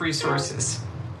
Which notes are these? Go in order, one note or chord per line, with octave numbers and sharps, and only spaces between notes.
C4 F4 G#4 A#4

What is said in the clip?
resources?